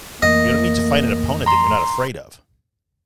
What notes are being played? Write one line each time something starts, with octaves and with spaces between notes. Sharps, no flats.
F2 E3 A3 A#3 D#5
A#5 C6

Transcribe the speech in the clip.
You don't need to fight an opponent that you're not afraid of.